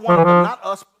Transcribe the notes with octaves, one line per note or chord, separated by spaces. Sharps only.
F3
E3
F3